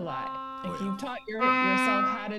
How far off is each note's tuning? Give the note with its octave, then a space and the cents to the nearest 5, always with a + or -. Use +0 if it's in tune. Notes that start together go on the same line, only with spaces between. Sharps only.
C4 +25
C4 -35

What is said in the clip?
lot. Like oh, yeah. you've taught your yourself how to